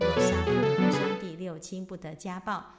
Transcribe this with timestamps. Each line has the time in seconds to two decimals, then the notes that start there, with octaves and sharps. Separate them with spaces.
0.01 E2 B4 D5
0.16 B2 F#3 A4 C#5
0.31 E2 A4
0.47 B2 F#3 G#4
0.63 C#3 A4
0.78 F#3 B3 D4
0.93 C#3 G#4 B4
1.04 A4